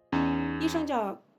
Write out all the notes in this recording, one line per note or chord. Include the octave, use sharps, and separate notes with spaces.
E2 C#4 D#4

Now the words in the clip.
医生叫